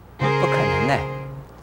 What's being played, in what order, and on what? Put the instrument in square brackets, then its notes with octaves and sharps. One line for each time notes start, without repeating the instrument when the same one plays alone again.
[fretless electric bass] C#3 [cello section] G#4 A#4 C5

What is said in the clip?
不可能呢，